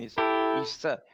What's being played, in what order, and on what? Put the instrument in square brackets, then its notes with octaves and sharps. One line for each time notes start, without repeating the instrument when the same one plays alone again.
[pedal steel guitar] E4 G4 [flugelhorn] A4